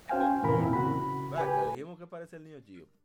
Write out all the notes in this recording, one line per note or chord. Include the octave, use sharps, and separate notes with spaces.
C#4 F#4 C5 F5 G5 G#5
F2 A2 C3 E3 A#4 B5
A#2 C4 E4
C#3 F#4 B5
G4 B4 G#5